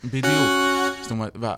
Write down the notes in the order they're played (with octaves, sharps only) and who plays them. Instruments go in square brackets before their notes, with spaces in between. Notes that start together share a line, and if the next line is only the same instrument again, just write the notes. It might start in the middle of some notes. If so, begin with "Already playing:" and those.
[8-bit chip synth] C#4 F#4 F#5